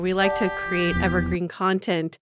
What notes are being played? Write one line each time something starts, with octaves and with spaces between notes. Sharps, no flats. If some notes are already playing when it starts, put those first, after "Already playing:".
G4 D5 F#5 A5
F3
E1 E2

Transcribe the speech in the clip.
We like to create evergreen content.